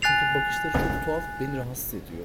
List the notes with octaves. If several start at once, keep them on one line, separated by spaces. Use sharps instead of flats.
G#5 F#6 A6 C7 F7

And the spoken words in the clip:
Çünkü bakışları çok tuhaf, beni rahatsız ediyor.